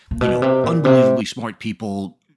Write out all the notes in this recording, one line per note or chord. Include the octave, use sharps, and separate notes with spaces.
A#2
B2
C3
A#2
C3